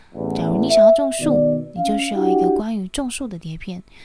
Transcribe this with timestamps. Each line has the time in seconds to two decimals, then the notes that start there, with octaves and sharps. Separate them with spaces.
0.14 A1 E2
0.70 E5
1.19 B2 D#3 D5
1.77 C#4 F5
2.14 D4 E4 F#4 G4